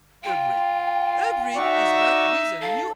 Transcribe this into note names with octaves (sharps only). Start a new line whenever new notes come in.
F4 G5
D#4 F#4 D5 E5 C#6
A4 F5